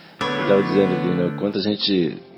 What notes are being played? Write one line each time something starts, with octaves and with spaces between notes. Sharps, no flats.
D3 A3 B3 D4 C#5 B5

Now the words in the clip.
Estava dizendo ali, né, o quanto a gente.